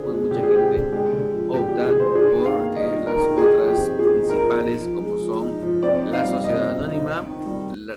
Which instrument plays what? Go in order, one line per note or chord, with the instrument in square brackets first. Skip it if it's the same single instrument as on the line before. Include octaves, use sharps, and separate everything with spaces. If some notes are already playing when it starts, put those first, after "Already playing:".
Already playing: [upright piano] D3 C4 G#4
G#3
D3 G4
G#4
C4 G4
D3
G#3 G4
D3
F3
D3 G4
G4
G#3
G#4
D3
C5
D4 G#4
D#3
F5
A#3
D#3 D#5
D4
A#4
D#3
D#4 G#4
F3
G4
C4
F3 G#4
D#4
A#4
F3
D#4
F3
G#3
F3
D#4
F3
C4 D5
D#4
F5
G3
C3 D#5
C4
D#4
C4
D#3
G3